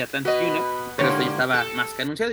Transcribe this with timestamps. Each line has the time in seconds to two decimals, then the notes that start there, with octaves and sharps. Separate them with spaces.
0.25 B2 B3 F#4 D#5
0.99 G#2 D3 A#3 G4 C#5
1.53 A4